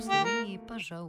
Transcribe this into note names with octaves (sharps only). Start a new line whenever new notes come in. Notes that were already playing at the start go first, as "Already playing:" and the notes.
Already playing: A3 A#3
G4
A#4